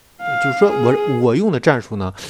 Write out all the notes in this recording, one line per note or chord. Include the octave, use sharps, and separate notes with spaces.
F5
G#4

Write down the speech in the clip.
就是说我我用的战术呢，